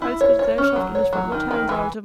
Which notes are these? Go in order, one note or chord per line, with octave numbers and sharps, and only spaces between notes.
E4
C#5
C#5
C#4
F#3
C#5
F#3
D#3
D#3
E3